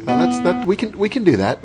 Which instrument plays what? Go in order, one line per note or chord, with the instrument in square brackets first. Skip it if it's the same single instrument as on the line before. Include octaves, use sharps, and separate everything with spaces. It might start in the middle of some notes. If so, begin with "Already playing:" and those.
Already playing: [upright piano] A2
[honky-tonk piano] B3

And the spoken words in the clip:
uh, that's that. We can we can do that.